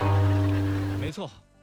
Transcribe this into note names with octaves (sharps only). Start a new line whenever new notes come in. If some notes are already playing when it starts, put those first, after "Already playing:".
G2 D#4